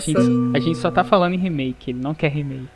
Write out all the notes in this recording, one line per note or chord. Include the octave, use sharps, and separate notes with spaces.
B2 B3 A#4 D6